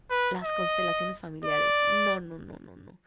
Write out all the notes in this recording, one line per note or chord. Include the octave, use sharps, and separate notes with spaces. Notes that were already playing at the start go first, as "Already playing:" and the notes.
B4
D#5
D5